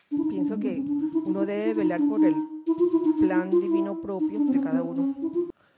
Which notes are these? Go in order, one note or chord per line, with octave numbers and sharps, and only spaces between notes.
D4
E4
D#4
D4
G#3
C4
C#4
D4
D#4
E4
D#4
E4
E4
E4
D#4
D4
D#4
E4
F4
E4
D#4
D#4
E4
F4
E4
D#4
D4
C4
C#4
C4
C#4
E4
F4